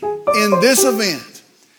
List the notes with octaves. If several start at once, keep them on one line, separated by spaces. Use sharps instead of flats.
G#4 G#5
D5 D6
C5 C6
G4 G5